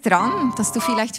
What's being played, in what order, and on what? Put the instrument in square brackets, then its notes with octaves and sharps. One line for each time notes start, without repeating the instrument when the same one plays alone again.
[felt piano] C#2 G2 D6 [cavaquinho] B5 C6
[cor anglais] E4 [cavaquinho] D6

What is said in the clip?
dran, dass du vielleicht